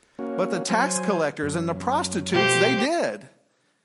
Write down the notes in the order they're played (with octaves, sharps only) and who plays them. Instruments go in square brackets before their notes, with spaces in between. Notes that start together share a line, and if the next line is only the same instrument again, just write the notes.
[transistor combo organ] A#3 C#4 F#4
F#3 C5 G#5
F#2
[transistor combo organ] B2 F3 A3 [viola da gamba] G4 C5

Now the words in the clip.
But the tax collectors and the prostitutes, they did.